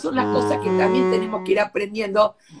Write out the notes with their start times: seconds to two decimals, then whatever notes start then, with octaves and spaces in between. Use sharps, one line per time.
0.11 G#2
0.62 F#3